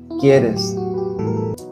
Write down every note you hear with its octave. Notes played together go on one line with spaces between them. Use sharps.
E4
F4
F#4
A2 F#3 G4
G4
F#4
G4
A2 E3 G3 A4
A#4
A4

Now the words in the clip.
quieres?